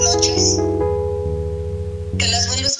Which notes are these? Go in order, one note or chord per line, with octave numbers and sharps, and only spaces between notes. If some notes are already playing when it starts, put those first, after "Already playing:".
Already playing: C#2 F#2 G#4 B4
E4 G#4
F#2 D#4 F#4
E4 G#4
D#2 G#4 B4
D#2
F#2
F#2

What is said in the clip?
noches que las vuelves